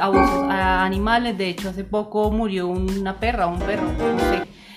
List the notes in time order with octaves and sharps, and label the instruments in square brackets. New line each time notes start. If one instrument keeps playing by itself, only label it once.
[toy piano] C#4 G4 G#4 C#5 G#5 A5
[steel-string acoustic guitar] E3 G3 G#3
B2 F#3 D#4
D#3 G#3 A#3 B3 G4
D#4 F4 G4 B4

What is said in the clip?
abusos a animales. De hecho, hace poco murió una perra o un perro, no sé.